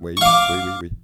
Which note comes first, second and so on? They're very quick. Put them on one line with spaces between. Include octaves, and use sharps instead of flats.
C#6 F5 D6